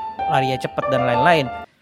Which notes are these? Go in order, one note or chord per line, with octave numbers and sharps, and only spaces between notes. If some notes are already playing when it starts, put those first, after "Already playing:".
Already playing: A5
G5
D5
F5
A5
F5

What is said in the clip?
larinya cepat dan lain-lain.